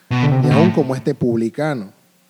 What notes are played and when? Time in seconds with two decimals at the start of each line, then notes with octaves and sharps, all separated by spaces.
0.11 B2
0.23 D3
0.31 C3
0.44 D3
0.51 A2